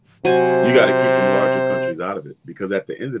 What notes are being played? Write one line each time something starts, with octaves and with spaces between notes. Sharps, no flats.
C3 F#3 C5 G#5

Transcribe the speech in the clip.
You got to keep them larger countries out of it because at the end of